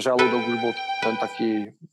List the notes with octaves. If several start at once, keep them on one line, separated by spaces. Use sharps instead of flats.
A4 B4 E5 G5
B4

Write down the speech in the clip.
žalúdok už bol ten taký